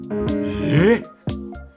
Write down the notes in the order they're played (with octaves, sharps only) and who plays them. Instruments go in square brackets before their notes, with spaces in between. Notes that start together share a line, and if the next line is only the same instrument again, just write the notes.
[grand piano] G#2 G#3
[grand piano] G#2 G#3 [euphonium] D4
[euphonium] D4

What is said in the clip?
え